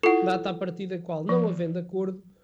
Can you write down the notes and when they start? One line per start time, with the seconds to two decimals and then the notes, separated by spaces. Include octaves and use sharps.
0.03 E4 F4 A4 F#5
1.29 F3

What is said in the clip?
data a partir da qual, não havendo acordo,